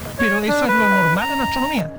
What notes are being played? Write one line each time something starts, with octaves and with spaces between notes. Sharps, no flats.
C#5
D4
B4
A#5